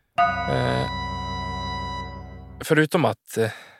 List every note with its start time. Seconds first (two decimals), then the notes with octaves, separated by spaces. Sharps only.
0.18 C2 F#2 F5 B5 D#6 F#6 C#7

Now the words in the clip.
Eh, förutom att eh,